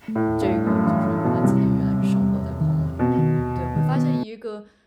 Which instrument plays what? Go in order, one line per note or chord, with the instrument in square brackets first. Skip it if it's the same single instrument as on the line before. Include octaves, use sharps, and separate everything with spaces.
[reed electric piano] A3
[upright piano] A2
[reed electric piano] D#2
[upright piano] G2
[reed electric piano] A3
[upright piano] F#2 [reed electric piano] A3
[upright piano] G2 [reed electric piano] E3
[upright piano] A2 [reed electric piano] E3
[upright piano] B2 [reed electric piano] E4
[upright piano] C3 [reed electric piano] G3
[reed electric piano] D#2
G3
G3
E2
E2
D#3
E2
[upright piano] B2 [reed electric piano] C4
[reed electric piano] D#3
D#2
D#2
D#3
B3